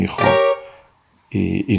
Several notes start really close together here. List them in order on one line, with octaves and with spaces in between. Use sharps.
G4 D5 A#4 C#5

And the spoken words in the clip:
hijo y,